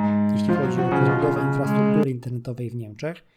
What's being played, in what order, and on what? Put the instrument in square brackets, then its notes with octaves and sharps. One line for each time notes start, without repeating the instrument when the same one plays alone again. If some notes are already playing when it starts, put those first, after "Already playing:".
Already playing: [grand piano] G#2
[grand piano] F3 [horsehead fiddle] F4
[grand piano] F#3
[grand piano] F3 [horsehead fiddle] F#4
[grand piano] C#3
[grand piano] B2 [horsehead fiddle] F4
[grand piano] C#3
C#3
[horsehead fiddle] G#3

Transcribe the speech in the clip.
jeśli chodzi o rozbudowę infrastruktury internetowej w Niemczech.